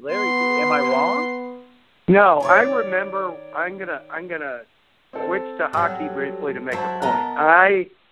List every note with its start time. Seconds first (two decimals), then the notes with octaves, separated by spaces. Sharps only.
0.11 B3 C6
2.40 D#3 C#5 D5
5.13 C4 A4
5.73 F#3 G3
6.72 F#3 E4 C5 A5
7.02 B3 A#4 D#5 A5 A#5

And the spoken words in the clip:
Larry, am I wrong? No, I remember. I'm gonna I'm gonna switch to hockey briefly to make a point. I